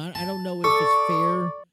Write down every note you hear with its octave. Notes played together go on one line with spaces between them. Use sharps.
A5
A4 D5 C#6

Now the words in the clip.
I, I don't know if it's fair